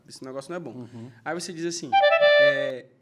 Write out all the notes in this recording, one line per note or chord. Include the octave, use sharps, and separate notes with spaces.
G5
D5
E5
D5